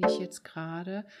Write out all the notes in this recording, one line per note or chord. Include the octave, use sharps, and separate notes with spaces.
A3 D4 F#4 A4 C5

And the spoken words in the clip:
ich jetzt gerade.